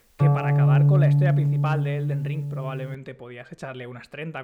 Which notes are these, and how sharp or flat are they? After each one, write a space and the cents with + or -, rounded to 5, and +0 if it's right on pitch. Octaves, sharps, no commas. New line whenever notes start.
D3 -40